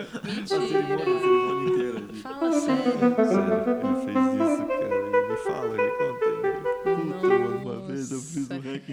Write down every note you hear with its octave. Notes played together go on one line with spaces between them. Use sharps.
G4
F#4
G4
G4
F#4
F#4
E4
D4
C4
B3
B3
A3
F#3
G3
A3
B3
C4
C4
E4
D4
C5
B4
B4
A4
G4
A4
B4
B4
A4
G4
B4
G4
F#4
G4